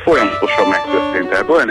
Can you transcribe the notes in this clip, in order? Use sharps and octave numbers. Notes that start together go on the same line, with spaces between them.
D5 E5
D5 A5
D4 C#5
F#4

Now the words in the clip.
folyamatosan megtörtént. Tehát olyan